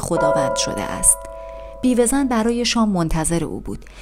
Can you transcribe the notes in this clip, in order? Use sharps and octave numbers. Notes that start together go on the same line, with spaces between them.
C5 C#5 E5 B5 F6